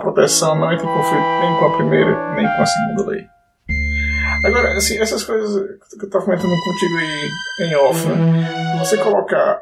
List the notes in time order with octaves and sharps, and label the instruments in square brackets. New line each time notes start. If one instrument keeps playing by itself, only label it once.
[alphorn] E3 [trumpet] C#4
[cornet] G5 [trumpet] B5
[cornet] D4 [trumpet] C#5
[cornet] F5 [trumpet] G5
[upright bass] D2 [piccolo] C7
[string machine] B5
G6
E3
F#5
C#5